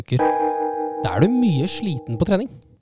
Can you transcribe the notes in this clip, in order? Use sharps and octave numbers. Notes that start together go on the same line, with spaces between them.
D#4 A#4 B4 G5 G#5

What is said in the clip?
uker. Da er du mye sliten på trening.